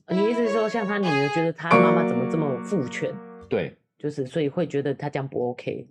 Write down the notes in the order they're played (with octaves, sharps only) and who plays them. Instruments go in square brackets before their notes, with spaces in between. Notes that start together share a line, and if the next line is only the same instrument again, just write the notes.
[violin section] E4
C#5
G#4
[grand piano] F#3 A#3 D5 C#6 D7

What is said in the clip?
你意思是说，像他女儿觉得他妈妈怎么这么父权？对，就是所以会觉得他这样不 OK。